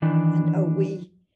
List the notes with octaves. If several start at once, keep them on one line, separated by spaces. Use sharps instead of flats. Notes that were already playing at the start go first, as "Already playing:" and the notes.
D#3 E3 D4